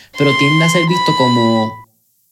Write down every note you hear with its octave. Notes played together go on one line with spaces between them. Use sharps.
C6
B5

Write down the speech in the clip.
pero tiende a ser visto como